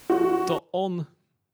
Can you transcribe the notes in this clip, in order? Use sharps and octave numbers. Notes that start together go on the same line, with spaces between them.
F#4